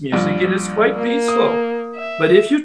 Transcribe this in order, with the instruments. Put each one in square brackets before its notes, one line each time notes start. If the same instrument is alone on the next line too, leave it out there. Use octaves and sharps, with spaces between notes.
[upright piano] A#1 G2
[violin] A#3
[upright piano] D#6
[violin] E5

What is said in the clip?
music and it's quite peaceful. But if you